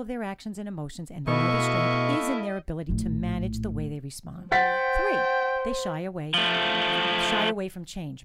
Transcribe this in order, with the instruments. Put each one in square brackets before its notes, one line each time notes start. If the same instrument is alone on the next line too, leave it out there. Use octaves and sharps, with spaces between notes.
[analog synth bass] B2 [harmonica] A3 E4 F5 [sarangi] D#5 [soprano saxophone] C#6
[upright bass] A#1 A2
[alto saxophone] C5 [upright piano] F#5 A6 B6 [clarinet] G5
[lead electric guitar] F3 A3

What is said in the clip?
of their actions and emotions, and they know their strength is in their ability to manage the way they respond. Mm-hmm. Three, they shy away from shy away from change.